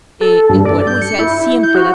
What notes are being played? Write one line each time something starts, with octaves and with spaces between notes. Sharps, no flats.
A4
G2
D5
G6
C#7
E4
G6
F#4